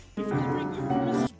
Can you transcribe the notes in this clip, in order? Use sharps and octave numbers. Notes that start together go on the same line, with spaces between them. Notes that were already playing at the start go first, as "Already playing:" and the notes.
G#3
F2 D3 F3
F#3
C#3 G3
A#2 D3 A#3 C#4 F#5
C3 G3 B3 D4 E4